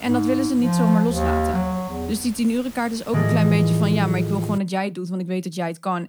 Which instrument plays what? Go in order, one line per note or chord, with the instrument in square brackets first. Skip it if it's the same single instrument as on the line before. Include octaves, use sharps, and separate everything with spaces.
[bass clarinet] G#2
F3
D#2
F#3
E2
[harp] A2 E3 F3 G3 G#3